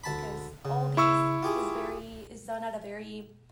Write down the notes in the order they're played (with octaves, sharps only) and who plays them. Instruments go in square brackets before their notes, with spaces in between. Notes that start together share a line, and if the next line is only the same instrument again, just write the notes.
[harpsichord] D2 A5 B5
C#3
[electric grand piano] E4 C#6 E6
[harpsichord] F4 G4 G#4